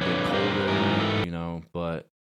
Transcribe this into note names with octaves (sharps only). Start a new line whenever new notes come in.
F2 D3 F3 B4 C#5
A#4 C5
G#2 E3 A#4
A4 B4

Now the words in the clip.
bit colder, you know, but